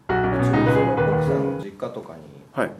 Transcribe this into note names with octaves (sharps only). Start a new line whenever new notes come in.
B1 F#4
B1
C#4
B2
C#2 D#4
C#2 B4
G#4
C#3
D#2 B4
D#2
C#3